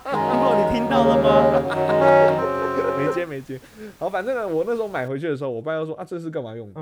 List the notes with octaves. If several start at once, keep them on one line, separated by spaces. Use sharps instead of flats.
F#2 D#3 G#3
D#2 C#3 A#3
G#3
F#2 D#3 F#3
F#3
G#3
C#4
F#2 C#3 C4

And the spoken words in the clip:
Google 你听到了吗？没接没接，好，反正呢，我那时候买回去的时候，我爸又说啊，这是干嘛用的？